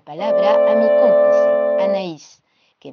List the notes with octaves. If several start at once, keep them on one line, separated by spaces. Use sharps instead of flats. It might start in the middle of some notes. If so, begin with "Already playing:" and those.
A3 C4 D5